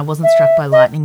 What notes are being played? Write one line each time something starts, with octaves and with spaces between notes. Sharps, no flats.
E5
D#5